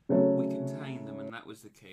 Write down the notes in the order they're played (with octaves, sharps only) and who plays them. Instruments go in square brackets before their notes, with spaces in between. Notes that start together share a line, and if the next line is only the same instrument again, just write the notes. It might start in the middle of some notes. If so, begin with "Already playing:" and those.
[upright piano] C#3 F#3 A3 C#4